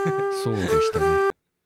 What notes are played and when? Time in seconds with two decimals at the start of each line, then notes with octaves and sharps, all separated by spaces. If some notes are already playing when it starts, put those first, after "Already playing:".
Already playing: G4
0.69 A4
0.93 A4
0.99 G4